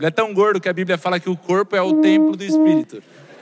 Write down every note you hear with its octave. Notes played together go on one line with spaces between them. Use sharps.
D#4
D#4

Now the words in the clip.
Ele é tão gordo que a Bíblia fala que o corpo é o templo do Espírito.